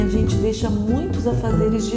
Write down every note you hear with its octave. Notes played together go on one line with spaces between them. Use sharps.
E2
F#2
E2
F#2
E2
F#2
B2
E3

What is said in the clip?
a gente deixa muitos afazeres de